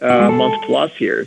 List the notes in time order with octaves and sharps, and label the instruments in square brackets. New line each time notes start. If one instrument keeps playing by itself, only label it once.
[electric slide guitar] F#4
G#3
A4